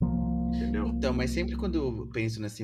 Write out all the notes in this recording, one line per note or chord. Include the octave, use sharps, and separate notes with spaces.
C2 F3 A#3